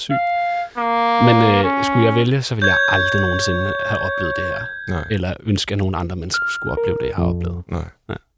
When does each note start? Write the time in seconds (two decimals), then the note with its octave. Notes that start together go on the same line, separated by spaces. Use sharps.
0.11 F5
0.77 A#3
1.64 C#4
2.62 C#5 G6 G#6
6.34 F6
6.77 A#4
7.18 F2